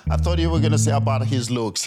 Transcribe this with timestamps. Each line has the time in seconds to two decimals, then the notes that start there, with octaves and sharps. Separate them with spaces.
0.07 D#2
0.57 A2